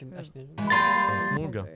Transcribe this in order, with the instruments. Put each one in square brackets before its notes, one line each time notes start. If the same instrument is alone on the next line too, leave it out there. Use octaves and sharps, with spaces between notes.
[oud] E3 G#3
[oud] G3 A#3 [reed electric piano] C6 A6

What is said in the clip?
ne- aš nežinau. Ant smūgio.